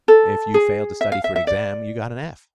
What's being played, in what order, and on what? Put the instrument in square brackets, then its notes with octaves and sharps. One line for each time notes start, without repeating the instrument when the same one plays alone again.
[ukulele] A4
G#4
E5
F5
E5
E5
D5